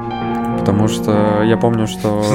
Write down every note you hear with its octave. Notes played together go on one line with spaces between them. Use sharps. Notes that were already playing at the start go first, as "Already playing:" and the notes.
Already playing: A#2 G#5
G5
A#2
G#5
F3
A#2
F#3 A5
A#5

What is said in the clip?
потому что я помню, что...